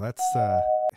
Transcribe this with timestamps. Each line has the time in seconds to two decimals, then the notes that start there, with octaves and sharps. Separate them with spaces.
0.19 F#5
0.39 D#5
0.59 D#5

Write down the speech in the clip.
That's uh